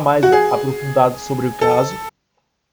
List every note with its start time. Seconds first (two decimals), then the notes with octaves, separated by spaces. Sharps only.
0.23 F#4
0.32 G#4
1.61 A4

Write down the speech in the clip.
mais aprofundado sobre o caso,